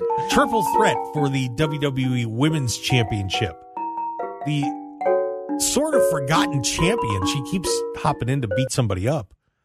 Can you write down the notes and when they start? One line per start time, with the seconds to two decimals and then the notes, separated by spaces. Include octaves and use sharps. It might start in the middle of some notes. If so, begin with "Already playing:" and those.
Already playing: F4 A#4
0.10 A5
0.31 C#4 G#5
0.53 A5
0.66 A#5
0.74 F4 A#4 A5
0.95 G5
1.17 C#4 G5
1.61 E4 G4 B4
2.04 C#4
2.47 E4 G4 B4
2.90 E4 F#5
2.98 F5
3.08 F#5
3.34 G4 B4 F#5
3.77 E4 A#5
3.97 A#5
4.19 G4 B4 F5
4.41 F5
4.62 D4 G5
5.01 F#5
5.06 F#4 A4 C#5 G5
5.49 D4
5.93 F#4 A4 C#5
6.36 D4 C6
6.79 F4 A#4 C6
6.98 B5
7.10 C6
7.22 D4 C#6
7.64 F4 A#4
8.08 D#4
8.51 C5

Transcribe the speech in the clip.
triple threat for the WWE Women's Championship. The sort of forgotten champion. She keeps hopping in to beat somebody up,